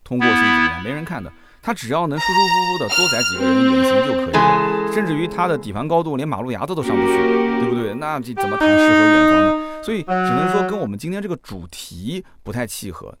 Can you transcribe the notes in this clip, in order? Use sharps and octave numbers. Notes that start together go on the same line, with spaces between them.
B3 E4
A#5
F6
C4
C#3 E3 G#3 G#4 A4
A#3 C#4 F#4 G4 A#4
G4
D#4
F#3